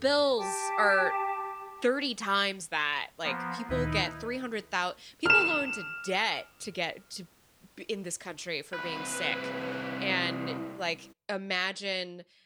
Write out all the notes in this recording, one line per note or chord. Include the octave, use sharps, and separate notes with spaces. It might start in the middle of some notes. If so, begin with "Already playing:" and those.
G4 A5 D6
F3 A#3 B3
D2 A#2 D#3 D#4 E4 B4
F6 E7
C2 B4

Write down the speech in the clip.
bills are 30 times that. Like people get 300,000 people go into debt to get to in this country for being sick and like imagine